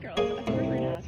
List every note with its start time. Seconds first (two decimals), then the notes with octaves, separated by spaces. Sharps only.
0.17 A#3 G#4 C#5
0.47 C2 A2 C3